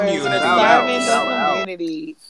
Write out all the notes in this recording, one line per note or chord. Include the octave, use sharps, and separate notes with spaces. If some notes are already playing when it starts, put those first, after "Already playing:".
Already playing: A2 G3
F5
E5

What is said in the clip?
community. Shout out. serving the Shout out. community.